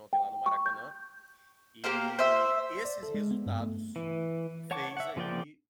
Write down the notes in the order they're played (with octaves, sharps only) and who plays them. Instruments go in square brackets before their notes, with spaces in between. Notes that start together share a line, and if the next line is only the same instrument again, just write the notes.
[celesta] G5
C#6
G6
[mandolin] A#3 G4 A#4 C5
C5 E5
[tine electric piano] D5
A4
G#3
B3
G2
A3
[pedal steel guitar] E3
C#5 F#5 A5 C#6 D6
E5 F#5
C#3 F3 A#3 D5 G5